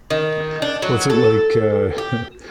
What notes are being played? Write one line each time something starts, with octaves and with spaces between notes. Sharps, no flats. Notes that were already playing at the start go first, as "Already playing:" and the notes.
D#3
D4
F#3
A4
G4